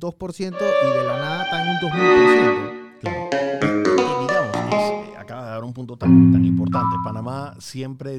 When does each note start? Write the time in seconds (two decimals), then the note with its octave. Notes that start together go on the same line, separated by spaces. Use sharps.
0.55 C#5 D5
1.14 G5
1.94 A#3 D4 F#4 D#6 B6
3.06 F3
3.32 C#3
3.62 G#2
3.85 F#2
3.98 B3
4.29 D5
4.54 A#1
4.72 G#3
6.02 F#2 A2 F3 C4
6.72 B5 D6 E6